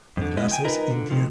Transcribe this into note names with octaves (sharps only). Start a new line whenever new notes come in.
F2 D3
G#3 B3 E4 D#5
G5 G#5
D#4 F4 A#4 B4 D#5
D3
A2 C3 D#3 F3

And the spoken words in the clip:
und lasse es in dir